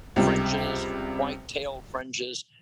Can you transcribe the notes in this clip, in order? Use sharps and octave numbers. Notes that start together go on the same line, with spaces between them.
C#2 C3 G3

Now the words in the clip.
fringes, white tail fringes,